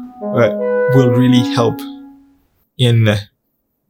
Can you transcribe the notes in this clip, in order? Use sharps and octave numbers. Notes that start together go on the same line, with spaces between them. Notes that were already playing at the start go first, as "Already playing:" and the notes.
Already playing: B3
G#3
B4
B3
C#4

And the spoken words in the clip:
uh, will really help in